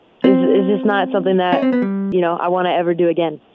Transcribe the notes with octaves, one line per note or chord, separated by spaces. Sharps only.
C4
C#4
C4
B3
G3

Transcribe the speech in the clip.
is is just not something that you know, I want to ever do again.